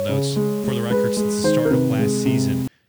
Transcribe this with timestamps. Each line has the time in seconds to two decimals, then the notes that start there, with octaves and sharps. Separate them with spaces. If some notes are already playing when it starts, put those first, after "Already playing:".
Already playing: C#5
0.09 C#3
0.36 G#3
0.64 G#3
0.91 G#3 B4
1.17 G#3
1.44 D#3 C5
1.65 A#4
1.71 C3 B4
1.99 G#3
2.26 C3